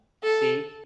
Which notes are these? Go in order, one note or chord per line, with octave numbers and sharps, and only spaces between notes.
A4